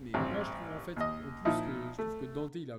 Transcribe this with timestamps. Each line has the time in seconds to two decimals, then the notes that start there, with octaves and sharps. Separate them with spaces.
0.14 A1 G2 C4
0.97 D#2 D#5
1.45 A#2 F3 D#4 E4 D#5
1.99 A3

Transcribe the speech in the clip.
Mais moi, je trouve en fait, en plus que je trouve que Dante, il a